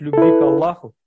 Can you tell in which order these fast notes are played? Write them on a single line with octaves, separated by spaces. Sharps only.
A4 E4 B4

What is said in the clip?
любви к Аллаху